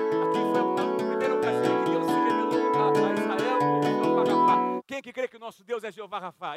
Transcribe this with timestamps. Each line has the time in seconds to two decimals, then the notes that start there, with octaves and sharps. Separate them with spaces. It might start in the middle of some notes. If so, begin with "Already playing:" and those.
Already playing: A3 C#4 E4 A4
0.12 E3
0.34 G#3 B3
0.55 F#3
0.77 A3 C#4
0.99 A3
1.21 D4 A4
1.43 B2
1.63 F#3 C#4 E4
1.86 E3
2.08 B3 D4 G#4
2.30 A3
2.51 C#4 E4 A4
2.74 D3
2.95 G#3 D4 G#4
3.17 A3
3.39 D4 G#4 B4
3.60 D3
3.82 G#3 B3 F#4
4.03 E3
4.26 B3 E4
4.48 F#3